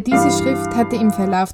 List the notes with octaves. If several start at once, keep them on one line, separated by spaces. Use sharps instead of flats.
G2 E3 G3 F5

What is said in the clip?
diese Schrift hatte im Verlauf